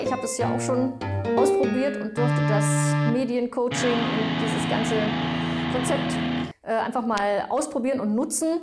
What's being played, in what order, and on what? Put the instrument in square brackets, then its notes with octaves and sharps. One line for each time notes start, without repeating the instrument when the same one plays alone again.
[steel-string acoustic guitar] C5
A#2
G2
A#3
G4
G#3
[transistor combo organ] D3
[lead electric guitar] E2 C#3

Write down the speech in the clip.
Ich habe das ja auch schon ausprobiert und durfte das Mediencoaching und dieses ganze Konzept äh, einfach mal ausprobieren und nutzen.